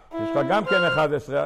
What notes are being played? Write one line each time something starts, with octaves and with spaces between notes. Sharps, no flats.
E4
C5 F6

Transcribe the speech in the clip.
יש לך גם כן 11.